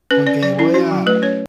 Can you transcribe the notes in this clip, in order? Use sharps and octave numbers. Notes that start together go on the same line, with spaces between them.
C#4 B4
C#4 D5
F#3 D5
C#4 E4
C#4 F#4
F#3
A3 B4
C#4 C#5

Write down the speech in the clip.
porque voy a,